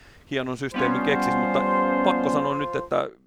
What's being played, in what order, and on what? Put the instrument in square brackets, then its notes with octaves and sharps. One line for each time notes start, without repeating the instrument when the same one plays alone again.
[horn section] F3 F4 C5 [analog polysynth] G3 B3 C#4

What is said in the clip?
hienon systeemin keksisi, mutta pakko sanoa nyt, että